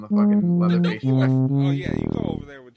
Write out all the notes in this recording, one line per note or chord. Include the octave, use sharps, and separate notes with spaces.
G#3
F3
C3
C#3
D#1